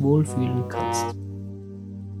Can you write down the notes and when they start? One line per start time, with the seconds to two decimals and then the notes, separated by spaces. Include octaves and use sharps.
0.27 B2
0.73 A#2